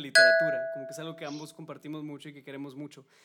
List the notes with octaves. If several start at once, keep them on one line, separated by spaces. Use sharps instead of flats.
E5 F#6 G#6